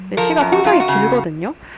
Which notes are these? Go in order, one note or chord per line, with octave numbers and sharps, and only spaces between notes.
F3 A#4
F#2
F#4
F#2 F4
F#4
C#3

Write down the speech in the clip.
근데 시가 상당히 길거든요.